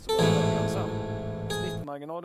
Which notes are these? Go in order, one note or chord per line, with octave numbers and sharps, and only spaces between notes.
A4
A1 G#2 E3 A3 G#4
G#4